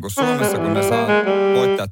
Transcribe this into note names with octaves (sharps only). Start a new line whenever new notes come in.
C#4
B3
G#3
G3
E3
G3
A#3
G#3
G3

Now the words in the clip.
kun Suomessa kun ne saa voittaa